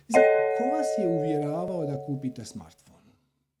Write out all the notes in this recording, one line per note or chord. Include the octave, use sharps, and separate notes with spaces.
A4 C#5 D#5 F#5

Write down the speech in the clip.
Mislim, ko vas je uvjeravao da kupite smartphone?